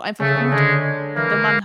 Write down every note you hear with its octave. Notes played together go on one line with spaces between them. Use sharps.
C#3 A3
C#3
D3 G#3
E3 A#3